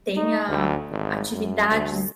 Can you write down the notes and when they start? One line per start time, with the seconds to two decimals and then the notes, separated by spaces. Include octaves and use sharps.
0.17 D#4
0.49 D2
0.91 G#1
1.33 F#2
1.71 D2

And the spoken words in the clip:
tenha atividades